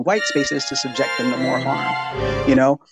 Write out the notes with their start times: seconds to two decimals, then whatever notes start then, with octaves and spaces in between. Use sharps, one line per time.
0.13 D5 F6 A#6
0.55 F5 G#5
0.92 A#4 C5 C6 F6 A6
1.37 C3 E3 C4 B6 C7
1.67 F5 F#5 A5 C6
2.14 G#1 D2 C#3 G4 C5 D5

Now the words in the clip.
white spaces to subject them to more harm? You know?